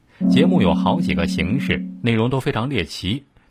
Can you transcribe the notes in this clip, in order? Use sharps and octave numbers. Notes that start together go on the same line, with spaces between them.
F#3 A3 C4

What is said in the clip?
节目有好几个形式，内容都非常猎奇。